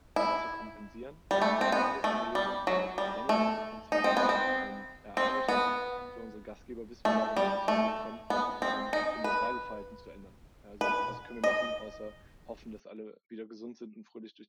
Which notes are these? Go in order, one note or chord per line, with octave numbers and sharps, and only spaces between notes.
E4
G3
A3
C4
B3
A3
G3
F#3
G3
A3
D#4
C4
B3
C4
C4
B3
A3
G3
A3
B3
C4
D#4
B4
B4
D#5